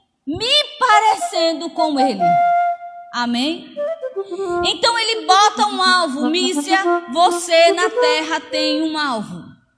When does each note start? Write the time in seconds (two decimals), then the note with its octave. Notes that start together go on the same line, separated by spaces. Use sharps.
0.92 F5
1.07 G5
1.21 F5
1.35 E5
1.77 F5
1.98 G5
2.20 F5
3.77 D5
3.88 E5
4.02 C5
4.16 G4
4.30 F4
4.37 G4
4.46 F4
5.14 A4
5.29 A4
5.42 A4
5.56 B3
5.71 C4
5.85 B3
6.19 B3
6.40 C4
6.54 D4
6.69 E4
6.83 F4
7.24 F4
7.67 G4
7.81 A4
7.95 B4
8.51 C5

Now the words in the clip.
me parecendo com ele. Amém? Então ele bota um alvo, Mícia, você na terra tem um alvo.